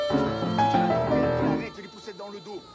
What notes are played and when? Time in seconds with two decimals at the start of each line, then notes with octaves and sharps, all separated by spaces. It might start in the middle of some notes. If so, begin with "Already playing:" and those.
Already playing: D5
0.10 D2 C#3
0.26 A1
0.42 A2 F3
0.58 A1 G#5
0.73 A2 F3 G5
0.90 E1 E5
1.07 D2 C3 D#3 D5
1.23 E1
1.39 D2 C3 D#3